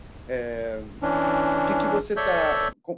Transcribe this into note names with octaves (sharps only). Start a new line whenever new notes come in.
E3 C#4 D4
A4 C#5 D5 E5 G6